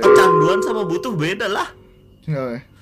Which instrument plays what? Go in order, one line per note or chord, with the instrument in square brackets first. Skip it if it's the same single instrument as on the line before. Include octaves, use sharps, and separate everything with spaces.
[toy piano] F#4 G#4 B4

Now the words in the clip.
kecanduan sama butuh beda lah Nggak, ya?